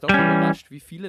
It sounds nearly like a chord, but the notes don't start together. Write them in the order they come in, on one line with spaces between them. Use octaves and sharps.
G3 C#4 E3